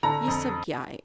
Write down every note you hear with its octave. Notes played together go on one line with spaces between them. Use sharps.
D3 A#5
F2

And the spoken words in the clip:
ये सब क्या है?